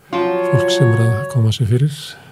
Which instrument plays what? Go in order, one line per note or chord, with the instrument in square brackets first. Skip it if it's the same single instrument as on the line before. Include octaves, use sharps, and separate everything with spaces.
[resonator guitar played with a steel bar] F3 F4 [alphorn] F#3 [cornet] C#5